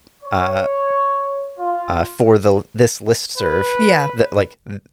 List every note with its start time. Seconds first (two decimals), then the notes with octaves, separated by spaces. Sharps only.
0.23 C#5
1.58 F4
3.38 B4